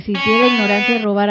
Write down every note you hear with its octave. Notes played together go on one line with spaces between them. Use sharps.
C#4
B3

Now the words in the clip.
si tiene la ignorancia de robar